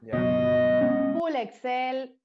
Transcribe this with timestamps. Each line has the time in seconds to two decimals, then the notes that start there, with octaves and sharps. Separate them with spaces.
0.13 G1 C#2 B2 F#3 D#5
0.81 G#3 B3 C#4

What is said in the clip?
¿Ya? Full Excel,